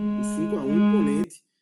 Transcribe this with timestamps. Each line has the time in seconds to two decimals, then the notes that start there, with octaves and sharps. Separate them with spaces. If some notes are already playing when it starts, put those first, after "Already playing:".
Already playing: G#3
0.66 G#3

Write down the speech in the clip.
um 5 a 1 imponente.